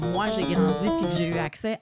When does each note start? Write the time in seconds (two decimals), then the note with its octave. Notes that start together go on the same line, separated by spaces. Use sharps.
0.02 A#2
0.14 G#5
0.27 A3
0.42 C#3
0.55 F#2
0.68 D3
0.87 E4
1.03 F3
1.16 D#5
1.32 A#2